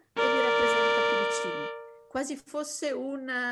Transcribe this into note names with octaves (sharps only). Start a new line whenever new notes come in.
A#4 D5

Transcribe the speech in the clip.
e li rappresenta più vicini, quasi fosse un,